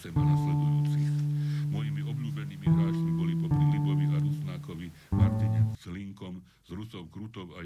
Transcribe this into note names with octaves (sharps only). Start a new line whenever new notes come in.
D3
E3
D3
G2
A2